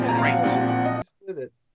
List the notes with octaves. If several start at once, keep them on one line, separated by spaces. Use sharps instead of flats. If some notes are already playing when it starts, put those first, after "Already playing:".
Already playing: A#1 A#2 F3 C4
A#5
F5
F#5
A#1 A#2 F3 C4 F#5
F#5
D#5